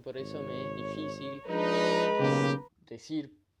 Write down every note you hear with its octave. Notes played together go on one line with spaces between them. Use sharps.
G#1 C#5
F3 G#3 D4 D#4 B4 A#5
B1 C#3 A#3 G4